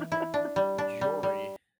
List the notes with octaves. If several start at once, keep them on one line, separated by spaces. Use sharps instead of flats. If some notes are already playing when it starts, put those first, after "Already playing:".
Already playing: E3
E4
D4
G3
D4
G3
G3